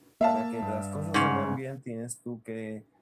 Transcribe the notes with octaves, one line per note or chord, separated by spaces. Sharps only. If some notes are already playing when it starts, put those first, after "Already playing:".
A#3 E5 F5 A5
G2
G#2 C#3